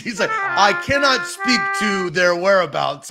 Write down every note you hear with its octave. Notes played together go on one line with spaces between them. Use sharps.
A#4
A4
G4
F4
F4
G4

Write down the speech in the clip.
He's like, Uh, I cannot speak to their whereabouts.